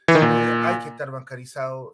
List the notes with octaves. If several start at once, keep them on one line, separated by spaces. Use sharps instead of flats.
E3
D#3
A#2